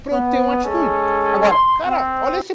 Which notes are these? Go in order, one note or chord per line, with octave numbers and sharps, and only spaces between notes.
B3
G#3 C#4 A4
C6
C4